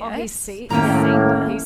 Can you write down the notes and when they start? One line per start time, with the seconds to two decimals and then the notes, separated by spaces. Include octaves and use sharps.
0.70 A2 D#3 A3 A#3 C4 C#4 G5 A#5